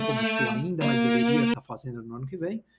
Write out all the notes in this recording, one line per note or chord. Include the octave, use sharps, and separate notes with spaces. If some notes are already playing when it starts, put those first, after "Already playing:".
Already playing: A3
A#3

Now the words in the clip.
começou ainda, mas deveria estar tá fazendo no ano que vem.